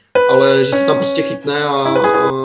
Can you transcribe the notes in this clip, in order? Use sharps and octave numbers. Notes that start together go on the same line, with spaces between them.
B4
C#4
E4
B4
G#4
G#4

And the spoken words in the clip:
ale že se tam prostě chytne a, a